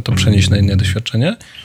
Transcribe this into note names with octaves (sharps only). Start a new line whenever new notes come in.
F#2 C3 F#3